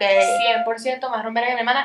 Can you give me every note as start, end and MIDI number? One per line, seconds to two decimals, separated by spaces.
0.17 0.66 77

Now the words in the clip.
100% más rumbera que mi hermana.